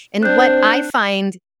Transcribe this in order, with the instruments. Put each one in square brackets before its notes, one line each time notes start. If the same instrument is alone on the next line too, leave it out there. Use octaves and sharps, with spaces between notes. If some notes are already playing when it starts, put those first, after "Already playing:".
[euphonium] C4 [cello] D4 [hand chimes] F#6 G6